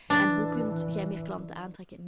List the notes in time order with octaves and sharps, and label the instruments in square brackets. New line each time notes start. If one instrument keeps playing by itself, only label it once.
[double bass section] E3 [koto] D4